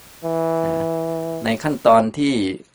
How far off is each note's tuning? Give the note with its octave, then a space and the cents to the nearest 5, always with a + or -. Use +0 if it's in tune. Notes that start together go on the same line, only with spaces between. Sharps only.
E3 -10